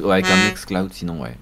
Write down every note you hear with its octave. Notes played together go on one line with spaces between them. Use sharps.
F#3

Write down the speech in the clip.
ouais, avec un Nextcloud, sinon, ouais.